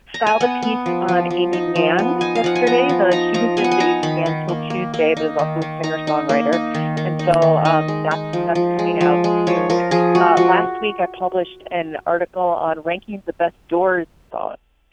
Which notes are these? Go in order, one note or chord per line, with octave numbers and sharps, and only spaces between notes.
A#5
G#5
B3 F#5
B3
F3
F3
F3
D#4
F3
B3
D#4 G#5
F5
F3 F#5
G#5
B3 A#5
F3
D#4 A#5
F3 A#5
B3 G#5
F#5
G#5
D#4 A#5
D#3 B5
D#3
A#3
A#3
A#3
D#4
D#3
D#3
D#4 A#5
D#4
A#3
D#4
D#3
D#3
D#4
D#3
D#4 D#5
G#3
D#4
F3
F3
G#3
F3
G#3
F3 C#5
F3 A#4
F3 G#4
G#3 F#4
F3 F#4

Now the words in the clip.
filed a piece on Aimee Mann yesterday. The, she was in the 80s band 'Til Tuesday, but is also a singer songwriter, and so um, that's that's coming out soon. Uh, last week, I published an article on ranking the best Doors songs,